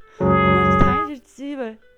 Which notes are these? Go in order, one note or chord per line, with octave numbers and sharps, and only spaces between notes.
C#2 F#2 F#3 G#4